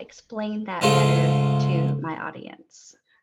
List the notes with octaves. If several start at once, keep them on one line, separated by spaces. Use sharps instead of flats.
G#2 C#3 A3 F4